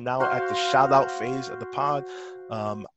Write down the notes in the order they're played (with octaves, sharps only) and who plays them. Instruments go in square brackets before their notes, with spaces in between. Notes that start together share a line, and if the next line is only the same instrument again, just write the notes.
[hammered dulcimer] F#4 C5 F5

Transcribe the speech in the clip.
now at the shout out phase of the pod. Um,